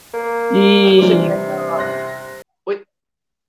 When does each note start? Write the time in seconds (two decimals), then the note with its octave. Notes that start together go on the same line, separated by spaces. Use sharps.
0.14 A#3
1.01 C3 E3 G3 D4
1.78 C6 F#6 A#6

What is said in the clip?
E... Oi?